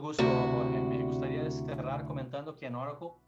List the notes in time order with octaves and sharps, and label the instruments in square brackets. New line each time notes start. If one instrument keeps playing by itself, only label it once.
[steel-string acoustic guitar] D2 C3 E4 F#4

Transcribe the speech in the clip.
gusto, Jorge. Me gustaría cerrar comentando que en Oracle